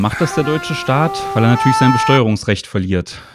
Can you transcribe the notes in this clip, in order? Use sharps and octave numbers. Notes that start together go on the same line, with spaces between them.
F4
G4
F4
G4
A4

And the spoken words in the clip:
macht das der deutsche Staat? Weil er natürlich sein Besteuerungsrecht verliert.